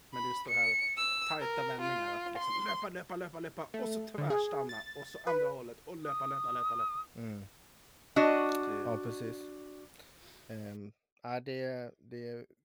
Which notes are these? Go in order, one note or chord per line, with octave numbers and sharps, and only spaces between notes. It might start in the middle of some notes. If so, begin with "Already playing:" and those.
B5
C#7
E6
A#4
F4
C6
A3
D3
G#4
A6
B4
D#6
D4 F#4 D#5